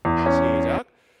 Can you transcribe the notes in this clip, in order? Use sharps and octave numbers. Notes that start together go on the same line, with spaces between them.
E2
C#4